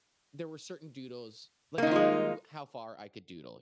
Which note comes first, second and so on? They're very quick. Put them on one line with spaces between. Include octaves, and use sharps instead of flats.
A#3 D#4 D#3 F4 G#3